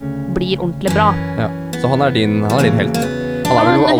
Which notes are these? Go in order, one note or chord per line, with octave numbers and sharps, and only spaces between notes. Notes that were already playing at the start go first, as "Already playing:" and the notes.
Already playing: D2 C#3 C#4
F#2 E3 C#4
B3
G3
E2 C#3 F#3 A#3
A#3
B3
D4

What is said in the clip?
blir ordentlig bra. Ja. Så han er din, han er din helt. Han er vel Han